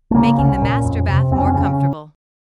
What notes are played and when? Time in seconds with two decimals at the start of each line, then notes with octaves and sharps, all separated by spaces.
0.11 A3
0.15 C#3 A#3
0.38 C2 C#4
0.62 A#2
0.84 F2
1.09 C3
1.31 F2 C4
1.38 C#4
1.46 C4
1.54 C#3 C#4